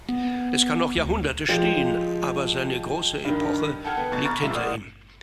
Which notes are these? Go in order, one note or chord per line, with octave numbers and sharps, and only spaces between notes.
B3
D2
F3 G#3 G4
G2 D#3
A4 F#5 G5 A5 F6 G#6
B3 A4 B4
D#1 B2 A6
A#5 B5 C#6 F6 A6
D#3 E3 G3 G#3 E4 F4
A#4 C5 D5 F#5 D#6 F6